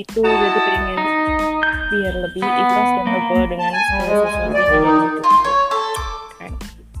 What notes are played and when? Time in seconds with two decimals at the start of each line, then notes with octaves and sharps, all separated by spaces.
0.24 E4 F#4 D#5 A5
0.97 D#4
1.63 G6
2.42 B3
3.07 A#3
3.59 A5
3.73 G#5
3.91 G3
4.07 G#3
4.25 G#5
4.40 D2
4.54 D5
4.69 D#3
4.83 D#4
5.24 F4
5.44 C#5
5.71 A4
5.96 D6